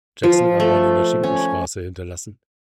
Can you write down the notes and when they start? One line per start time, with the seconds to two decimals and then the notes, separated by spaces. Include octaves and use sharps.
0.23 F3
0.60 A3
1.24 C#4